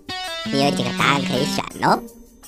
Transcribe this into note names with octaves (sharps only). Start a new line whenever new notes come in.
F#4
E4
A3
F#3
F#3
E3
F#3
G3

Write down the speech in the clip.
你有几个答案可以选哦：